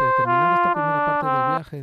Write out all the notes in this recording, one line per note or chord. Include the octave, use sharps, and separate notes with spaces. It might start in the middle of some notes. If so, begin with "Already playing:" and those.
Already playing: C5
F4
D4
C4